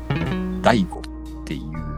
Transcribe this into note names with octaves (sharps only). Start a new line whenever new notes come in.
C#3
E3
E2
C3
F#3